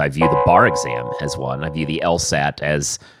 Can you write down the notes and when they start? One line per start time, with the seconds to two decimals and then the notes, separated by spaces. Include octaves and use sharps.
0.21 B4 C#5 F#5 G#5 B5 C6